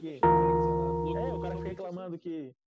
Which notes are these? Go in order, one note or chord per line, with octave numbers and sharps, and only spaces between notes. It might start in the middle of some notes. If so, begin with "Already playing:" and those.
D2 E3 F4 A#4 A#5